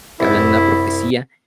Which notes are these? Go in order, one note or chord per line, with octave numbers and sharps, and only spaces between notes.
C2 F#2 E4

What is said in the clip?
que hablan de una profecía